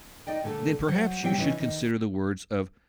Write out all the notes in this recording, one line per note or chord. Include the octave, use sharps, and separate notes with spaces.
D#4 D5 D#5 G5
A#2 D3 A3 A4
F#3 C5 F#5
F#3 G3 C4 G5
C#3 E3 C#4 D#4
D#3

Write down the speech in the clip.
Then perhaps you should consider the words of